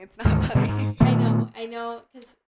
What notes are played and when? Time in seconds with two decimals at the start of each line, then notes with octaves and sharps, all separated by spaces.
0.25 D2 G#2 D#3
0.55 B2 D3 F#3 G3
0.69 G#2
1.00 A#2 D#3 A3 B3